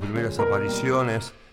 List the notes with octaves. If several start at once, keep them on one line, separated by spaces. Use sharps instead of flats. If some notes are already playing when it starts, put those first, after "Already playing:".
Already playing: G2
D3 F3 G#3 C#4
B2 A#4
G3 A#3
C3